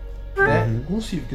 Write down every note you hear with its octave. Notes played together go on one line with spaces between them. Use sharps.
G4
A4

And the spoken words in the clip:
né? Uhum. Com o Civic.